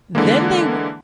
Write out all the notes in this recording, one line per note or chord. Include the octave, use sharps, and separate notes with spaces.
D3 E3 G#3 A#3